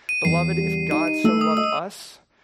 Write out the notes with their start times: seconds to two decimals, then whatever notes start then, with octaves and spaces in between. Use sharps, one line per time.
0.09 D#7
0.25 E2 C7
0.58 G3
0.91 D#4 D#7
1.08 D#7
1.24 A3 E6
1.41 D#6
1.57 D#5 E6